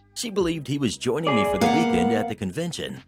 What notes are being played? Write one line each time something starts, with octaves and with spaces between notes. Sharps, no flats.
G#4 D5
A#3 B3 F5 F#5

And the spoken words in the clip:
She believed he was joining me for the weekend at the convention.